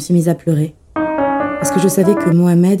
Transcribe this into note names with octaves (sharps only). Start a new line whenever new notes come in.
D#4
C#4
D4
C#4
E4
D4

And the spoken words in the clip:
suis mise à pleurer, parce que je savais que Mohamed